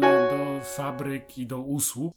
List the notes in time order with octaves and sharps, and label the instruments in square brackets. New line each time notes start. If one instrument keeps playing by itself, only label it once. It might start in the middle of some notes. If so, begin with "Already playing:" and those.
[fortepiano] F#4 C#5 G#5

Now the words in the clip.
do fabryk i do usług.